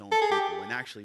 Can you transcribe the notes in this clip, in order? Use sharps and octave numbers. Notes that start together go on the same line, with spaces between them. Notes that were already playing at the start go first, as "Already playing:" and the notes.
A4
G#4
G4